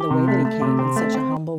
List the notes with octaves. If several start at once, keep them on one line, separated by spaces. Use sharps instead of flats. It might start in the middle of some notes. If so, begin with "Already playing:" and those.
Already playing: G4
C3
A3
A3
C3
C4
A3
C4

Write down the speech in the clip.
the way that he came, in such a humble